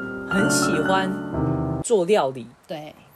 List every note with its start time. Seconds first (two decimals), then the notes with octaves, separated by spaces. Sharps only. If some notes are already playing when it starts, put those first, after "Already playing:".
Already playing: A#2 G3 C4 F6
0.31 F6
0.38 C#3 F#3 A3 D4 F#6
0.50 F6
0.62 E6
0.73 F#6
0.86 F#6
1.33 E2 C3 D#3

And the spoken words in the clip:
很喜欢做料理，对，